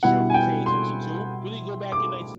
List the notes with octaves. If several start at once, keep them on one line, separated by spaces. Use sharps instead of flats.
B2 G3 B3 E4 F#5
G#5
G5
C6
D6